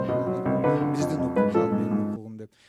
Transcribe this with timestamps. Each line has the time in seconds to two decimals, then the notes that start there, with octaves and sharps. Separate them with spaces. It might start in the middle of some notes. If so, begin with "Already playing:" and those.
Already playing: C2 C5
0.09 B2
0.27 F#3
0.46 C2
0.64 D3 B4
0.81 D3
1.00 F2
1.18 F2
1.36 G#2 B4
1.54 F3 A4
1.72 G#2
1.91 G#2